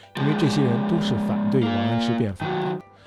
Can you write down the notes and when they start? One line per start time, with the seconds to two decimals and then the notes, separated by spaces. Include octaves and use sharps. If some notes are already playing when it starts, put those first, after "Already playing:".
0.17 F3 G#3
1.63 A#3 F4
2.41 D#3 F#3